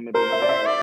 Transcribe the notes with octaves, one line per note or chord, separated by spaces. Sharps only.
A#4 C5
E5
D5
E5
D5